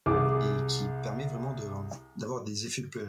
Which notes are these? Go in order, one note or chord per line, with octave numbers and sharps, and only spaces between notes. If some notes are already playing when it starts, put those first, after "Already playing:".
C2 G#4 D6